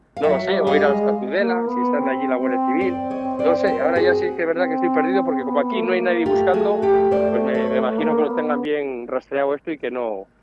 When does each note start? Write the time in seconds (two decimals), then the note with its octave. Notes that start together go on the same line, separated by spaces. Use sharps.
0.16 F5
0.23 F#3 E5 F#5
0.44 F#3
0.52 G3
0.67 D#5 F5
0.81 G#3
1.38 A#3
1.67 B3
1.95 C4
2.39 C4
2.81 C4 C5 D5
3.10 C#5 D#5
3.39 C5 D5
3.67 A#4 C5
3.96 F#4 G#4
4.54 C4
5.39 B3
5.71 A3
5.83 A#3
6.25 A3 F4 G4
6.54 F#4 G#4
6.82 G4 A4
7.11 A3 C5 D5
7.54 B4 C#5
7.98 A#3
8.26 B3
8.44 B3